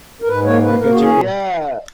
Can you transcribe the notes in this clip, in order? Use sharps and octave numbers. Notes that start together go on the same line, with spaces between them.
A#4
G#2 B4
A#3 C#5
A#3 B4
A#3 A#4
F#4
C#4 G#4